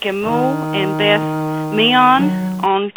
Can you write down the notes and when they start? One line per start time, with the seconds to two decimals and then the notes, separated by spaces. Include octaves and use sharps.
0.23 D#3
2.16 F#3